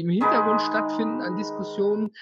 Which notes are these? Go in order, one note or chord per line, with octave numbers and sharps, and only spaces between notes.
D#3 G#3 D#4 B4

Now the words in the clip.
im Hintergrund stattfinden an Diskussionen.